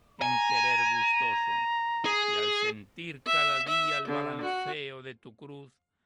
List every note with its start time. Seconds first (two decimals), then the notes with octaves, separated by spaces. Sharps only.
0.22 G#5 A#5
2.05 G#4
3.26 E5
3.68 E5
4.08 D3
4.41 F#4